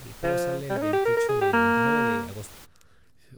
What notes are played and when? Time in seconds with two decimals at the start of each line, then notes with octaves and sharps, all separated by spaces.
0.23 F3
0.69 G3
0.77 C#4
0.82 D#4
0.93 G4
1.05 A#4
1.17 A#4
1.28 G#4
1.41 G4
1.53 A#3